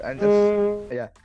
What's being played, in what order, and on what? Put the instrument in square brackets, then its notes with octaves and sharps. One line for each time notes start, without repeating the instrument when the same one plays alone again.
[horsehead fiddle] G#3